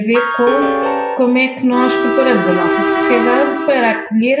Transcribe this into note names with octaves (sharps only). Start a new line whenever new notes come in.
A#5 C#6 D#6 F6 G6 G#6
C#4 G#4 A4 G5 C#6 G6
C#4 G4 C#5 D5 F5 G5
B4 C5 D5 G5 A5 A#5
E4 G4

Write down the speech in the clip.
ver com como é que nós preparamos a nossa sociedade para acolher